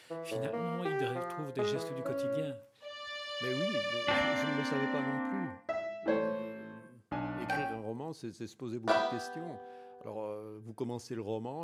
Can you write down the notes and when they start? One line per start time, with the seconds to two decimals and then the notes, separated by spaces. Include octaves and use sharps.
0.10 E3
0.31 A2
0.53 A#3
0.85 G4
1.15 F3
1.58 G#3
1.75 E3
2.05 C#4
2.85 D5
4.08 A#3 C4 D4
5.69 E5
6.06 E3 A3 C5 C#5
7.11 B1 D4 G#5
7.50 C#4 G5
8.88 B3 G4 E5 F5 B5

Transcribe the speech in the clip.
Finalement, ils retrouvent des gestes du quotidien. Mais oui, mais je ne le savais pas non plus. Euh, écrire un roman, c'est se poser beaucoup de questions. Alors, euh, vous commencez le roman.